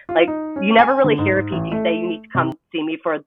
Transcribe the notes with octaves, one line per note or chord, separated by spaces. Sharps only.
F4
D#4
C#4
G#5
D3
G#2
A1
A3
C3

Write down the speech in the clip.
Like you never really hear a PT say you need to come see me for